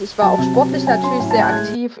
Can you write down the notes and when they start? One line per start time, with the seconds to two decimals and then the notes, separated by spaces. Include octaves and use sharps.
0.22 F#3 A5
0.38 C3
0.54 C3
0.71 C#4
0.87 F#3 G#5
1.04 C#4 C6
1.20 A2 G#5
1.31 A5
1.37 A3
1.42 F#6
1.52 G#3 G#6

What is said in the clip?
Ich war auch sportlich natürlich sehr aktiv.